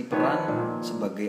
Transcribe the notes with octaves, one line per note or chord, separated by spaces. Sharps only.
D#3 F3 B4 C#5
A#2